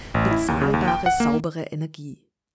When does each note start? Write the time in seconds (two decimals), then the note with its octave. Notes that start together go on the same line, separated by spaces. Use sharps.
0.14 A1
0.31 E4
0.48 D#2
0.61 C#3
0.73 D#2
0.88 G5
1.06 F#5
1.20 A#3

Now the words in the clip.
bezahlbare saubere Energie.